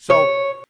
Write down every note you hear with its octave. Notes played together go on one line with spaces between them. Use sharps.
C#5